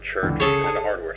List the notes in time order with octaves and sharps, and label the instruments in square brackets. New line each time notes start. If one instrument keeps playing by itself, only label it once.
[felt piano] C#2 D3 E3
[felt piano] C#3 [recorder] G#4 [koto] A4 C#5
[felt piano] A5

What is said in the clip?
church and a hardware